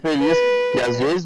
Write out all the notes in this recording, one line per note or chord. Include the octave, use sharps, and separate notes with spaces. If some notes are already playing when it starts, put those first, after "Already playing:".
B4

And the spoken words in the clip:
feliz. E às vezes,